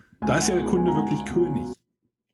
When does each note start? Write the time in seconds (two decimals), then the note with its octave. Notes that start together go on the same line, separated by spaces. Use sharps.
0.22 C#2 G#5
0.40 F#5
0.58 B2 G#3 B3 F#5
0.76 G#5
0.88 A#5
0.95 C#2 G#5
1.31 B2 F#3